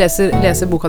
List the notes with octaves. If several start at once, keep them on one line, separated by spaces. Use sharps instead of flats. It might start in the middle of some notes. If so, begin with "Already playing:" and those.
Already playing: E4
E2 B2 A3 F#4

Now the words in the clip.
leser, leser boka